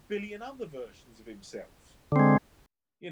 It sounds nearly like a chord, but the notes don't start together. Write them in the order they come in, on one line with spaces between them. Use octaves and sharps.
D3 C4 G#3